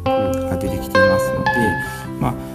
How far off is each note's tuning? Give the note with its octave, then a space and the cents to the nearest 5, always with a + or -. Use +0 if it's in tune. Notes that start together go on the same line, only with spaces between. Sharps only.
C4 +15
C5 +15
A5 -45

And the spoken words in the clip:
うんが出てきていますので、ま